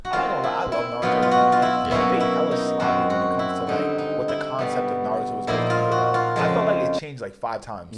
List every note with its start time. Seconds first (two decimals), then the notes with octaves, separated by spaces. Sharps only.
0.05 F#4
0.13 D#3 G#3 C4 F4
0.44 E4
0.72 E4
1.02 B2 F#3 B3 D#4 F4
1.22 F4
1.31 F#4
1.52 F4
1.62 E4
1.91 B2 F#3 A#3 C#4 E4
2.20 E4
2.51 D#4
2.80 F#2 D#3 G#3 C4 D#4 F#4
3.10 F#4
3.39 E4
3.67 D3 G3 C4 D#4
3.98 D#4
4.28 E4
4.59 B2 G3 B3
5.47 A#2 F3 A#3 D#4 E4
5.70 F4
5.92 F#4
6.14 F4
6.36 F2 C#3 F3 G#3